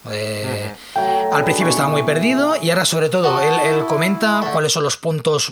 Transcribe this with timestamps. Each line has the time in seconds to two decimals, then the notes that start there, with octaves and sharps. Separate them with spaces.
0.96 F#3 A3 G5
1.39 D4 G#4 B4
1.60 B2 E4 C#6
3.24 F#4 D#5 A5
3.63 E4
4.42 D3 A3